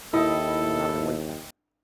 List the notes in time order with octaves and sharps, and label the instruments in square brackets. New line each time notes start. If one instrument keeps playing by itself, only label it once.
[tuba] D#2 [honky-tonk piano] E4 [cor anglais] A4 [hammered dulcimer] D#5 G5